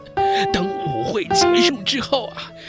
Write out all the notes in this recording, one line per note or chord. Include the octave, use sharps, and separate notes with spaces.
G4
G4
F4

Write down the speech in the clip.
等舞会结束之后啊，